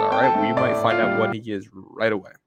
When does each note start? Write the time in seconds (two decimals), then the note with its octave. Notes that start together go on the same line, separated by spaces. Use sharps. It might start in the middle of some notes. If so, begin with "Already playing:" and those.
Already playing: A3 A4 A5
0.12 C4 G5
0.23 A4 A5
0.34 A3
0.57 A2 D5 D6
0.80 A2
0.90 F4 F5
1.03 G3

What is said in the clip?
All right, we might find out what he is right away.